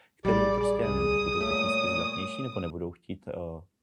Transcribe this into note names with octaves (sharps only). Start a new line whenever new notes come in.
A#1 G3 G#4 D5
C2 D#6
A#2 A3 C#5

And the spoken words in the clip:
kteří prostě nebudou technicky zdatnější nebo nebudou chtít uh,